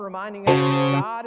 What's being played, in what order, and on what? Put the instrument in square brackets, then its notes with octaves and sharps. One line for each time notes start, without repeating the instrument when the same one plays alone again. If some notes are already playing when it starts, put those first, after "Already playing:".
[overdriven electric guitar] C#3 [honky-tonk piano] F#4 C5 A5